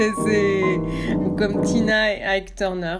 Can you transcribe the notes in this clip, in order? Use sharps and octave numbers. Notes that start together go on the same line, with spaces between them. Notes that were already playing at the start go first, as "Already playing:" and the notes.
Already playing: C#6
G#2 E3 G3 A#3 D#4
G#2 E3 G3 A#3 D#4 C6
F#2 D#3 G#3 B3 D4
F#2 D#3 G#3 B3 D4